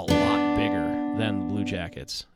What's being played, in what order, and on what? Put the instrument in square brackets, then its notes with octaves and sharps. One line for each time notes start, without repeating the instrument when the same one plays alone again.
[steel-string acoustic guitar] B3 D4